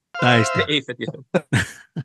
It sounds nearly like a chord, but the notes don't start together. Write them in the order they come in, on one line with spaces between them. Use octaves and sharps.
F5 C5 E5